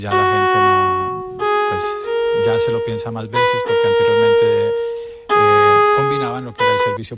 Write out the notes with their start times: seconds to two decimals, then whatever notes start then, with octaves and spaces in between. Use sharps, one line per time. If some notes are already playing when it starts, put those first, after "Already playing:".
0.11 F#4
1.40 G#4
2.05 A#4
3.34 B4
3.66 A#4
5.30 G#4
6.59 B4